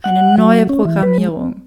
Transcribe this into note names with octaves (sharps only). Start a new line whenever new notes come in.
F#5
F#3
C#4
E3
B4
G#3